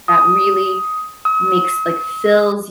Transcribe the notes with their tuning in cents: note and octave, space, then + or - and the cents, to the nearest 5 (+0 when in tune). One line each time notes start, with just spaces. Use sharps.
D#6 +10
D#6 +45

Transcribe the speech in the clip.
that really makes like fills